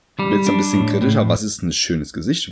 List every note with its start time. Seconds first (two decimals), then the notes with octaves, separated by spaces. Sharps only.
0.19 G3
0.47 D4
0.74 A2
1.02 A2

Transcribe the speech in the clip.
wird es ein bisschen kritischer. Was ist ein schönes Gesicht?